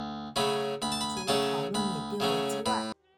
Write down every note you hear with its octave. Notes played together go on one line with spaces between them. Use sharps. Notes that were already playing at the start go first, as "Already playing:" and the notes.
Already playing: D2
C#3 F#3 A3 C#4 B5
D2 B5
A5
B5
G#5
C#3 F#3 A3 C#4 A5
D2 B5
C#3 F#3 A3 C#4
A2 B5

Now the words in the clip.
除了讨论缅甸危机外，